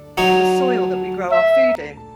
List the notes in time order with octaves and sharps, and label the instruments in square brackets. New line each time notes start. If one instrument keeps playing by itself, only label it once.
[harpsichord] F#3 D#4 C#5
[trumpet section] E5